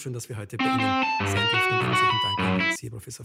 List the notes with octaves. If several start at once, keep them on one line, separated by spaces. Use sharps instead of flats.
C4
C4
A5
G2
A#4
F#4
B1
F#4
B5
F#2
E4